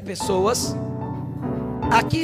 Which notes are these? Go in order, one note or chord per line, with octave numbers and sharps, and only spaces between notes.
F#1 E2 B2 A5
F#1 F#2 D3 A3
G#1 F#2 D3 A5
C#2 B2 F#3 A3
E1 E2 D3 G#3 A5